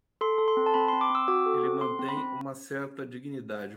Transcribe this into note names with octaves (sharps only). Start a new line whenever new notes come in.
A4 C6
A4
C6
C4
A5
C4 B5
C4 C6
D6
C4 E6
F#4 D6
A4
C4
C4 C6
C4
B5
C4